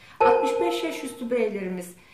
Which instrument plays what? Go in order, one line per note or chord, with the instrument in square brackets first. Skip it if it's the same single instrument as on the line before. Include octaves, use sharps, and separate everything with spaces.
[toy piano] A#4 C5 A5